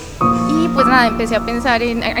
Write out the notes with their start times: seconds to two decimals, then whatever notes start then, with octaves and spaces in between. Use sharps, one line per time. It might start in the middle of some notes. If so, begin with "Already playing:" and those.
0.21 A#2 F3 C#6 D#6
0.78 D6 E6